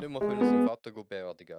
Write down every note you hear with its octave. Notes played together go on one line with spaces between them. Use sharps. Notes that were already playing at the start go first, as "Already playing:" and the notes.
G#3
B3